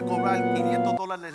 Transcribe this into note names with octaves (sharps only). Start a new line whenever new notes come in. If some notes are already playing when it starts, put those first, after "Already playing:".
Already playing: A#2 F#3 B3
F#5
F5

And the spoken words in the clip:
es cobrar 500 dólares